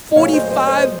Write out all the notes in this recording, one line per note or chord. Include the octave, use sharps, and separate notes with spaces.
A#2 F#3 A3 C#5 F5
C5 D#5
C5 D#5
C5 D#5